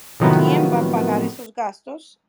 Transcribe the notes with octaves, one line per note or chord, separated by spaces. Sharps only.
A2 C3 D#3 F3 F#3 B3